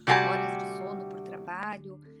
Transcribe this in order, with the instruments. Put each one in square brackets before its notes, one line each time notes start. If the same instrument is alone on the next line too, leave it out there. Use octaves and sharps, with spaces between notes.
[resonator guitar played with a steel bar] C3 G3 F#4 G4 G#5 A5